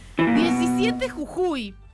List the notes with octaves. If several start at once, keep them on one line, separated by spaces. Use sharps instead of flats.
E3
A#2
F#2
B2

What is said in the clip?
17 Jujuy.